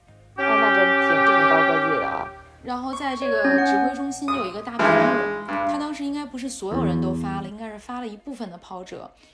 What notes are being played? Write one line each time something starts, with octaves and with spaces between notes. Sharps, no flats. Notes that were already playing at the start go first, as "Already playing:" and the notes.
C#4 G4
C#6
C#5
C#4
F#5
D#6
G2 E3 F3 G#3 D#4
G#3
G2
E2